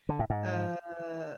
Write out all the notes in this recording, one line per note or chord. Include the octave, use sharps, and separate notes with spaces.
D3
A2
G#2